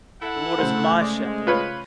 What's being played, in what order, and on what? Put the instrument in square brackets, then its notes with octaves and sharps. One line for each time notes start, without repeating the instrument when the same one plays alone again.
[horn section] E4 A4 F#5
[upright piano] C#3 C5 [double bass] A3
[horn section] G#3 [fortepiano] D5
[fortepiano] F4 B4 C#5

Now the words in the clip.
The Lord is my shepherd.